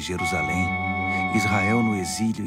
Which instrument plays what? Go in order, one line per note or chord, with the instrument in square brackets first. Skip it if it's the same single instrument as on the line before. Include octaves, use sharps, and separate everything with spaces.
[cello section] F#2 G3 [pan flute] F#5 [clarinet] C#6